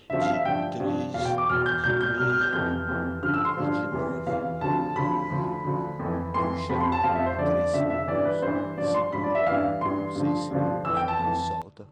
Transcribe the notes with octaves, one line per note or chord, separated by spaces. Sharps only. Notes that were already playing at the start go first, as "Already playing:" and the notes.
D2 C3 F3 E5
F5
E5
G2 F3 G5
G2 F3
E2 B2 F5
G5
D6
E2 B2 F6
G6
C2 B2 G6
G6
C2 B2 F6
F6
G6
F2 C3 E3 G6
F2 C3 E3
G2 D3 F3 F6
E6
C6
G2 D3 F3
E2 C3 E3
E2 C3 E3 F5
D2 C3 F3 A5
D2 C3 F3 B5
D2 D3 F3
D2 D3 F3
F2
E3
F2 E3 C6
F2 C3 F3 B5
C6
A5
F2 C3 F3 F5
E5
C5
F2 D3 F3 D5
F2 D3 F3 E5
E5
G2 E3 D5
B4
G2 C5
E3
G2 F3 D5
C6
G2 F3 B5
D5
E5
G2 E3 F5
G2 E3 C6
G2 D3 F3
G2 D3 F3
F2 E3 E6
G5
A5
F2 E3 A5